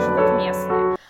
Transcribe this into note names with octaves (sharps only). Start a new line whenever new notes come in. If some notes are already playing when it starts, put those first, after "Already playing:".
Already playing: F2 D3 F#3 A3 B4 D5
A4 C#5
F#4 A4